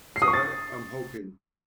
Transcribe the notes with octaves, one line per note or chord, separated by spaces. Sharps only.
C7
D#6
C#6
A6